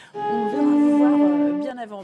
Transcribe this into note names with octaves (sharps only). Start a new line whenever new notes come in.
G#4
D4